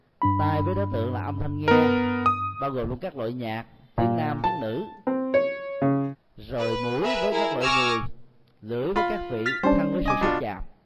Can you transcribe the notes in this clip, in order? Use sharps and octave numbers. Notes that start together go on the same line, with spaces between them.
G2 D4 B5
B3 A#4
D#6
A#2
A5
C4
C#5
C#3
B4
G#4 A#4 B4 E5
E4 G#4 A#4
G#5 C#6 D6 E6 F6 A#6
F4 F5 B5
F6 A6 B6
G3 C#4 D4 C5
D#5 G#5 D6
B2 D4 F4